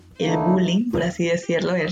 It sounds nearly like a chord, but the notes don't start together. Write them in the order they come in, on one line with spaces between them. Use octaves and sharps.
A#3 D3 A3 D#4 E4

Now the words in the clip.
el bullying, por así decirlo,